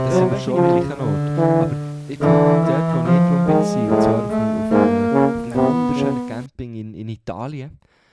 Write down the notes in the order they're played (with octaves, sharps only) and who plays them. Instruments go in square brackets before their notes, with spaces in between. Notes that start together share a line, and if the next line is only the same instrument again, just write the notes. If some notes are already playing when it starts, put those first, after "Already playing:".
Already playing: [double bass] C3
[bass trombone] F#3
[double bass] C#3 [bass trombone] F3
[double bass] D3
[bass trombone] E3
[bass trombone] D3 [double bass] E3
[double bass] E3
F3
[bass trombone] D#3 [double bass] G#3
[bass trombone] A2 [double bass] G#3
[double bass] A3
[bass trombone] G#2 [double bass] A#3
[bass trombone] C#3
[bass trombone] C3 [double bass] B3
[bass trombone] C#3